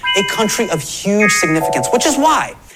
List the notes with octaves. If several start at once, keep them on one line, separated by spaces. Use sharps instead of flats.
B5 G6 C7 D#7 F#7
D#6 G#6 A#6 C7 C#7 D#7
B4 C#5 E5 F#5 A5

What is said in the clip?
a country of huge significance, which is why